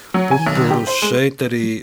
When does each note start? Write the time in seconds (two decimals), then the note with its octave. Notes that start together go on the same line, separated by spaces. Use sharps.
0.14 F#3
0.31 G#5
0.47 B1
0.70 G4
0.87 C5
1.02 G#3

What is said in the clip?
Pupuru, Jā. šeit arī